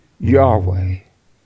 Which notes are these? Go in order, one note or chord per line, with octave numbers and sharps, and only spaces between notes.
F#2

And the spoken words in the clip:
Yahweh.